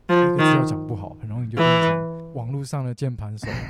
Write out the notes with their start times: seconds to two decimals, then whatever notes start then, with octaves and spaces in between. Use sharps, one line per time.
0.09 F3
0.39 D#3
1.57 E3